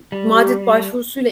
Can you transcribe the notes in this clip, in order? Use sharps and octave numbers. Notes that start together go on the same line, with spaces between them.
G3
G4